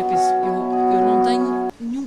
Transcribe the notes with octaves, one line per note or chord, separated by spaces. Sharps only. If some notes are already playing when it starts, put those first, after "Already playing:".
Already playing: B2 F#3 B3
C#4
B2 F#3 E4
G#4
F#2 F#3 B4
C#5
C#4